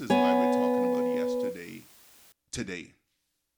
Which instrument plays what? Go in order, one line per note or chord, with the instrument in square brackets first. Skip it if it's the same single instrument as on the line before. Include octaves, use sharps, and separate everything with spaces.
[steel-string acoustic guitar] B3 C#5 G#5